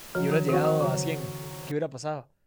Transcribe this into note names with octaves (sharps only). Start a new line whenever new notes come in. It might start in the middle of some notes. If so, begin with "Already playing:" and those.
F3 F#3
D#3
D#3 C4 F#4
D#3
C#3 F#3